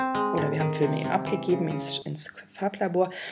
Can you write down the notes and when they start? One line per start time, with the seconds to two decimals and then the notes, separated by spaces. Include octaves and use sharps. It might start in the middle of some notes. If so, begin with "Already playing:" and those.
Already playing: C4
0.15 G#3
0.37 A2
0.60 D#3
0.82 C3
1.04 C3
1.26 E3
1.49 C#3
1.70 C#3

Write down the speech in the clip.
Oder wir haben Filme eben abgegeben ins, ins Farblabor.